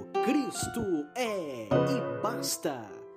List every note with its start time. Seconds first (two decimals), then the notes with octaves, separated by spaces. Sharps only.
0.14 G4
0.55 F5 F#5
1.71 C#3 F3 B4 D#5 F#5 C#6